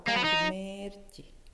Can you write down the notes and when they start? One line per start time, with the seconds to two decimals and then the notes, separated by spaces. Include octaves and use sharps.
0.08 A#3
0.16 B3
0.25 D#4